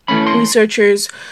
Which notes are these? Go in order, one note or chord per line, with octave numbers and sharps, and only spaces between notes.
E3 A3 C#4 B5
C6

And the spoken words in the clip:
Researchers